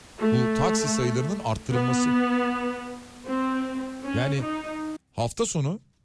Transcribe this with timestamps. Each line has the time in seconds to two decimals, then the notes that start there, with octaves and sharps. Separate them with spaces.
0.19 A3
1.72 B3
3.26 C4
4.03 C#4
4.42 D#4